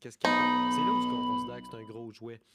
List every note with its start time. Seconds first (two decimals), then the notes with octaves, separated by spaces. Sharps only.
0.25 B1 D#4 B5